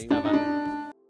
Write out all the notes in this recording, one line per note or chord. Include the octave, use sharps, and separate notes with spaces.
D4
D#4
D4